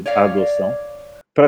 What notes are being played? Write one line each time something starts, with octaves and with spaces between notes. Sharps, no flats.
C#5 D5 F5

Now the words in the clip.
a adoção, para